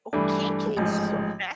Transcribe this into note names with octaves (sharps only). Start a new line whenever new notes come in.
G2 E3 A3 D4
A1 G#2 F3